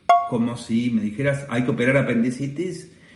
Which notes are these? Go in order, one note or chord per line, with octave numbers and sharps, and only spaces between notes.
F5 C#6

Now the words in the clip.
como si me dijeras hay que operar apendicitis